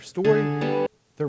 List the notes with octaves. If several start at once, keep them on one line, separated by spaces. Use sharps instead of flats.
D3 G#4
G3 B3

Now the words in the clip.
story, their